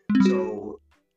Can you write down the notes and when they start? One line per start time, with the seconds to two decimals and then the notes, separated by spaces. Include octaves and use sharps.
0.10 G#3
0.15 C4
0.20 G3
0.25 F#4